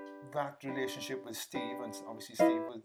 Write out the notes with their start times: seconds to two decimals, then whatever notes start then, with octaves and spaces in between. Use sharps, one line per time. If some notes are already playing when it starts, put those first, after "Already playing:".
Already playing: D4 G4 B4
0.68 D4 G4 B4
1.55 D4 G4 B4
2.39 E4 G4 B4 D#5 F5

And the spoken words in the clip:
that relationship with Steve, and obviously Steve was